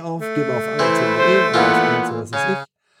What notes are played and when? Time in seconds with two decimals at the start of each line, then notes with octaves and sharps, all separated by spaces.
0.20 A3
0.79 E3 C4 E4 B4 C5
1.16 C5
1.54 A#2 E3 B3 F4 F#5
2.33 C#3 C#5 G#5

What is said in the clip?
auf, geh mal auf Amazon.de oder auf Amazon, was weiß ich,